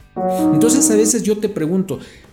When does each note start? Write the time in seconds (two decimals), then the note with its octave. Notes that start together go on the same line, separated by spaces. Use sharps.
0.16 F#3 A#3 F#4
0.38 D#4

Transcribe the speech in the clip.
Entonces a veces yo te pregunto,